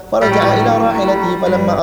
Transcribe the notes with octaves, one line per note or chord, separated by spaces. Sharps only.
A2 G3
F#3
A2 E3
D3
F#3
D3
F#3
G3
G2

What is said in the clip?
فرجع إلى راحلته فلما